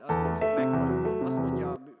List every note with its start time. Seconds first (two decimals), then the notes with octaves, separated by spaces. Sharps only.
0.09 E2 A4
0.25 A3 A4
0.41 A3 E5
0.57 C3
0.73 E2
0.89 F#3
1.05 A3
1.21 C3
1.37 E2
1.53 F#3